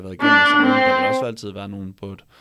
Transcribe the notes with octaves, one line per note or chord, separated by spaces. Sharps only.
D4
C4